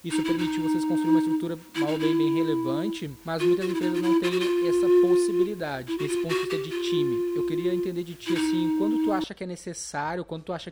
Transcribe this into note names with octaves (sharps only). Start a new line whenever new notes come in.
D#4
E4
D#4
E4
D#4
E4
F4
F#4
F4
E4
D#4
F4
E4
F4
F#4
F4
E4
F#4
F4
F#4
G4
F4
E4
D#4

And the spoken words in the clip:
Isso permitiu vocês construir uma estrutura mal bem bem relevante, mas muitas empresas não têm essa possibilidade nesse ponto de vista de time. Eu queria entender de ti assim, quando tu acha que é necessário, quando tu acha